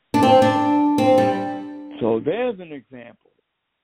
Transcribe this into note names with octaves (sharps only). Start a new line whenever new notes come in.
D4
C4
D4
C4
G3